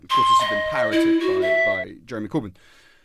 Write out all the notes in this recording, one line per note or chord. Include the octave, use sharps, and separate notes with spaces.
C6
D#5
E4
F#4
E5